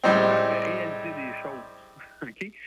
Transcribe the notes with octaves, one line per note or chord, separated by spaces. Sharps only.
A2 G3 G#3 C4